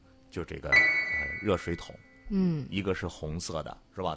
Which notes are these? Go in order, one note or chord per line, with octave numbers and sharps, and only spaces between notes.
B6 C#7